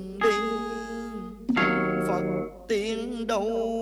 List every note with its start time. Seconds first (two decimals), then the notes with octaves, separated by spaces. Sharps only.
0.21 G#4
1.57 D#2 F#3 C#5 F5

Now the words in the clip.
đi. Phật tiên đâu